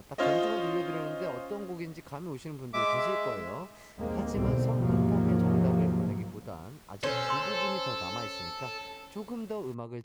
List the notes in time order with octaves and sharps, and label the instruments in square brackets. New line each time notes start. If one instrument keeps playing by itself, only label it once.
[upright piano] C#4 F4 C5 C#5 D#5
[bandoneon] G#3 [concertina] E5 D6
[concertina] E5
[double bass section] D#2 G#3 A#3 C4
C2 G#2 B2 D3 C4
D#2 G#2 C3 F3 F#3 A#3
[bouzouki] C#4 C5 [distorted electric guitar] A4
[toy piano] C6 E6